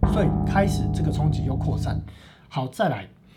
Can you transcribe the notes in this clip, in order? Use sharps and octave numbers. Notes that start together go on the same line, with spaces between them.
G#1 D2 G3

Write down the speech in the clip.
所以开始这个冲击又扩散。好，再来，